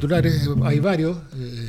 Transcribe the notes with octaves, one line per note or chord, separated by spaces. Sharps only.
F2 C3 A3
F1
F2 C3 A3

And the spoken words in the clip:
Titulares, eh, hay varios.